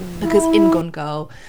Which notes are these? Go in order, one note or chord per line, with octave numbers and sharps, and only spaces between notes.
E4